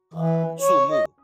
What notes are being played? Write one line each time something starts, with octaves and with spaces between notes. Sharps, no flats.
E3
C#5
D#5